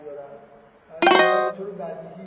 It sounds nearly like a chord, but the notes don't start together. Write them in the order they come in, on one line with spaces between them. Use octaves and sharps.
F4 G5 F#4 C5 D#5